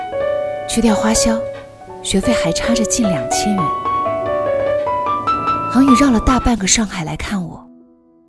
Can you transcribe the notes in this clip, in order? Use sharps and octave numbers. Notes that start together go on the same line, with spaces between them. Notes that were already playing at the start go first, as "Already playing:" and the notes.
Already playing: F#5
C#5
D5
C#5
C#5
D5
C#5
E5
F#5
C#6
C#6
E5
D5
C#5
C#5
D5
B5
D6
E6
E6
D6
E6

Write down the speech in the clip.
去掉花销，学费还差着近两千元。航宇绕了大半个上海来看我，